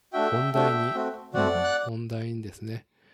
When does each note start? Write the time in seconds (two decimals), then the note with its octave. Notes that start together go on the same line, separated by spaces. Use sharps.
0.13 A3 D4 F#4 E5 G5
0.53 A3 D4 F#4 E5 G5
0.94 A3 C4 F#4
1.34 A3 C4 F#4 D5 F#5
1.64 F#6